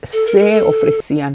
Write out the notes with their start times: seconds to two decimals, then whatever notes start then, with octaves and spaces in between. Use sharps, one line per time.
0.13 A4
0.26 A#4
0.39 A#4
0.52 A4